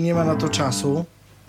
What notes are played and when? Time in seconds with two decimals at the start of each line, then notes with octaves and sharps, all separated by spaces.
0.14 A#2
0.25 A2
0.35 A2
0.47 G2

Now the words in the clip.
nie ma na to czasu,